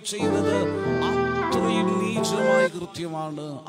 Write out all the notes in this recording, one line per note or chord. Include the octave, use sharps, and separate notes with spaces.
G2 E3 G3 D4 A4
G4
A4
B4
A4
G4
E2 B2 A3
E4
A2 F#3 C4 F#4
F#4
E4
F#4
E3 A3 E4 F#4 G4
F#4
C5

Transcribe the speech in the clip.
ചെയ്തത് അത്രയും നീചമായ കൃത്യമാണ്.